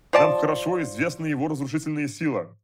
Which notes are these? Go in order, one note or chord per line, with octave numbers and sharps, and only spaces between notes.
F3 D5 A5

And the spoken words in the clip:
нам хорошо известна его разрушительная сила.